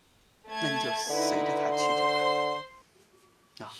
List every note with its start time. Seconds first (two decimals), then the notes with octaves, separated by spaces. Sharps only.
0.48 A3 A5 G#6
1.09 D3 D#4 E4 B4
1.75 C5 C6